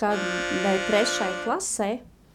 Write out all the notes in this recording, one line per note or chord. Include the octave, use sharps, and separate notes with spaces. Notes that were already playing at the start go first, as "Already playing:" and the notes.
F3 D4